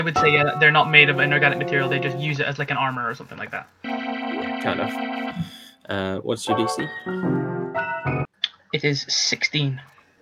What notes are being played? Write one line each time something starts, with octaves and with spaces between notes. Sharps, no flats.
D4 F#4 F#5 E6
F3
A#3 C4 E5 F#5 G5
A4 C5 D5 F#5 C#6
A#6
F#3 F6
C3 D#3 F3
E5 A#5 E6 F#6 E7
F1 D2 D#6 C#7 D#7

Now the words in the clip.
would say yeah, they're not made of inorganic material. They just use it as like an armor or something like that. yeah, kind of. Uh, what's your DC? It is sixteen.